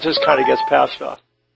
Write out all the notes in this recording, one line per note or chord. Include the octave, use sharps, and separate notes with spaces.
C#5
E6
D6
G#5
A5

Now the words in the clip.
just kind of gets passed off.